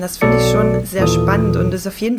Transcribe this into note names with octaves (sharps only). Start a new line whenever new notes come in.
B1 B2 F#3 A4 D5 C#7
D#2 A#2 E3 A4 D#6